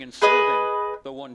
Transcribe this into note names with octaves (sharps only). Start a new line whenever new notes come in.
G#4 B4 D#5